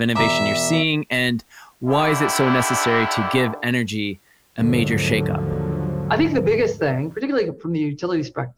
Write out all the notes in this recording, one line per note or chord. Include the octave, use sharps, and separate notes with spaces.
E1 E5 A#5 D6
D3 D#3 D4 E4 G4
D#2 G#2 D3 F3 F#3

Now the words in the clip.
innovation you're seeing, and why is it so necessary to give energy a major shakeup? I think the biggest thing, particularly from the utility